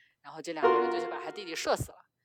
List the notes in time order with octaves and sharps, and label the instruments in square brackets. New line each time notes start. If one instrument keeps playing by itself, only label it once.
[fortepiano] F4 F#4 A#4 C6